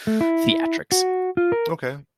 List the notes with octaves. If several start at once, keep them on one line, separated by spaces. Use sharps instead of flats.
A3
E4
F#4
F4
A#4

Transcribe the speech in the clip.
theatrics. Okay.